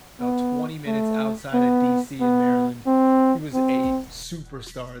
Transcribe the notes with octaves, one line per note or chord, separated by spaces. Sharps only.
B3
A3
B3
B3
C4
C4